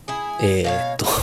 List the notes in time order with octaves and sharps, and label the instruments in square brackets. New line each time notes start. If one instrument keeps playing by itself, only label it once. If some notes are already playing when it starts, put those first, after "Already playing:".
[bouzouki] E4 G#4 [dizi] G#5
[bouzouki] B2 F#4 C#5 [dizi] F5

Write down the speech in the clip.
えー、っと、